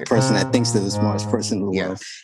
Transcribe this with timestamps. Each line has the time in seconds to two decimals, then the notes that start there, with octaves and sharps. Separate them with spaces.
0.13 C3
0.52 A#2
0.91 G#2